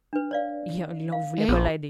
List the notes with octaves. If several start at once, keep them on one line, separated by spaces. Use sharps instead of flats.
D4 B4
C#5 D5 F5
F5
A#1 F4 G#4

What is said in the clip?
Ils, ont- ils ont- voulaient Hein? pas l'aider.